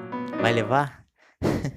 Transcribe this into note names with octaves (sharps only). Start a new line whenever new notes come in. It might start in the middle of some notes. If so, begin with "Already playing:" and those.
Already playing: A#2 F#3
B3
D#4
F#3 D4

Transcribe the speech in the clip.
Vai levar?